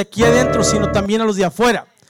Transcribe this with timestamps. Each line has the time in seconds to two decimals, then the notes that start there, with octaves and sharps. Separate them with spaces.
0.21 D#1 D#2 D3 D#3 C#5 D5 E5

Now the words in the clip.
aquí adentro, sino también a los de afuera.